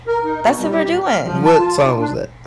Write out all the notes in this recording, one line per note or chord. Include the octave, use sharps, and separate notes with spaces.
A#4
D#4
B2
G3
G4
A#2
F6
F3
A5
F4
G#2
D4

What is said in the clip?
That's what we're doing. What song was that?